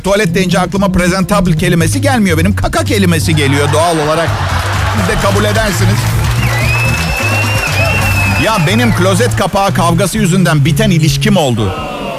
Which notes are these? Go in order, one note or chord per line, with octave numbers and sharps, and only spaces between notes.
E3
F3
F#3
F3
D#3
D3
G#2
F#2
G2
G#2
F#2
F2
G2
G#2
A2
A2
A#2
G#2
G2
A2
B2
D3
C#3